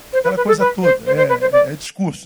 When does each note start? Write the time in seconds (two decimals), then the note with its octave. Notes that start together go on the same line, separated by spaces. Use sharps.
0.13 C5
0.24 B4
0.36 B4
0.47 A4
0.59 B4
0.82 C5
1.06 C5
1.17 C5
1.29 B4
1.40 C5
1.52 D5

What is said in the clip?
Aquela coisa toda, é, é, é discurso.